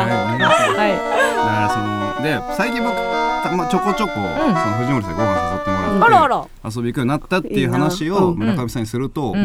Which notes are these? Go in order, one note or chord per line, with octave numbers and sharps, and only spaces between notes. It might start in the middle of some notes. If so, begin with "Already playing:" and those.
Already playing: F#3
B3 F5
D#4
D#4 D#5
B3
D4 E5
A#3
D4
A#3
D#4 F#5
B3
F#4 F#5
F#4
D4
D4
B3
D4
A#3 F5
F#3
A#3
D#4
B3
B3
B3
F#4
E5
D4 F5
D4
D4
F#4
E4 E5
B3
E4
E4
D4 D5
B3
D4
D4
G#3